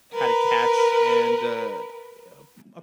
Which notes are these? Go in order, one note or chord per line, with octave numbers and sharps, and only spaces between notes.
A#4 B4